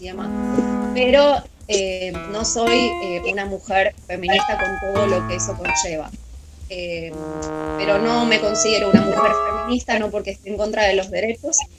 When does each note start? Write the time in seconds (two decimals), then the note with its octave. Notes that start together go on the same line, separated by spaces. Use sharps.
0.16 G#3 B3
2.14 E3
2.67 F4
4.38 G5 G#5 D#6
4.59 G#6 D7
4.95 A2 A4 C#6 D#6
5.65 G5 A#5 D7 E7
7.10 D#3
8.43 E5
9.16 G#4 C#5 D6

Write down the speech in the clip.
y demás. Pero eh, no soy eh, una mujer feminista con todo lo que eso conlleva. Eh, pero no me considero una mujer feminista, no porque esté en contra de los derechos,